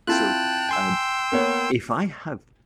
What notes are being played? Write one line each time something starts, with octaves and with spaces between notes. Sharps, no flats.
C4 E4 F4 G5 A5 F#6
G5 G#5 C6 E6
A#3 B3 C#5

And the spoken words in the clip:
So um, if I have